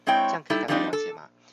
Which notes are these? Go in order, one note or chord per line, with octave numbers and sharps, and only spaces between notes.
G#3 C4 E4 C#5 G5
G3 D#4 E4 A4
D3 F3 G3 C4 D4 D#4
A4